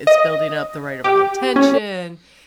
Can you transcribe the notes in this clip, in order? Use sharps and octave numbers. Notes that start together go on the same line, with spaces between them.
D#5
G4
C#4